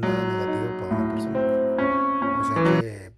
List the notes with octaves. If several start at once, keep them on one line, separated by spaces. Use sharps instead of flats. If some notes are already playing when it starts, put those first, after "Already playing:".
F#3 G#3
D#4
A2
C4
C#4
C#4
E3
F#3